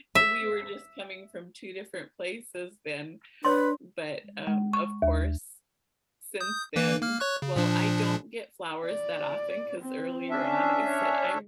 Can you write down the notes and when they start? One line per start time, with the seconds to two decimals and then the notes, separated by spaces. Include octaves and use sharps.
0.15 E5
3.45 D4 B4 C#5 C6
4.47 G#3
4.73 C#6
5.02 D#2
6.40 D#6 G6
6.76 E3 A#3 B4
7.02 A#3 F6
7.20 C#5 C#6 F#6
7.42 C#3
7.56 A#2 F3 D4
8.85 D5
9.81 C4
10.30 C#4 D4 E5
10.88 C#5